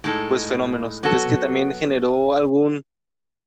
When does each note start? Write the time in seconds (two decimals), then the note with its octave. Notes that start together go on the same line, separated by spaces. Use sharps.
0.04 A2 G#3 D#4 A4
1.03 F#3 B3 F#4 A4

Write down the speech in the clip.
pues fenómenos? ¿Crees que también generó algún